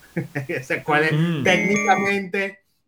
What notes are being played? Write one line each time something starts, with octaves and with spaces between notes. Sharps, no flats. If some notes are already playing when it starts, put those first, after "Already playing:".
E3
G#3 D4 C7 C#7
D6 A#6 D7